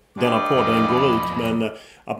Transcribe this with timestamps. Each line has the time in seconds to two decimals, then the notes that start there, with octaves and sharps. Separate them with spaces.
0.18 G2 D5 D#5
0.55 E2 F3 A#4
0.88 B5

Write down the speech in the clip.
denna podden går ut. Men eh, att